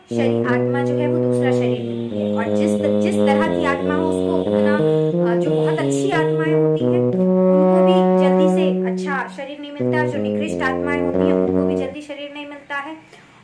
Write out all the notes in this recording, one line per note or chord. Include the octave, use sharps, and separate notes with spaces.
A#2
B2
A#2
G#2
G#2
G#2
G#2
F2
F#2
G#2
D#3
F3
D#3
C#3
D#3
D#3
B2
F#3
B2
G#2
F2
F#2
F#2